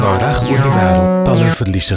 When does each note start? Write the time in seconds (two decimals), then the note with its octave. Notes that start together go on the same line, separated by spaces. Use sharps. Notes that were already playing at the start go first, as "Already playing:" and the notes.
Already playing: B2
0.42 B2
0.57 C#3
0.72 F#3
1.34 E3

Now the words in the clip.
daar reg oor die wêreld talle verliese